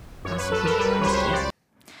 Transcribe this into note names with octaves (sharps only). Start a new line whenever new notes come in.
F#2 C#5
B4
F#2 A4
A#4
G3 B4
C#5
C#2 C5
D5